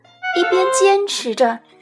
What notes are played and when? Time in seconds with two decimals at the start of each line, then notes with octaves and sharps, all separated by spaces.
0.23 F#5
0.33 F5
0.42 A4
0.52 C5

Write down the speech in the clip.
一边坚持着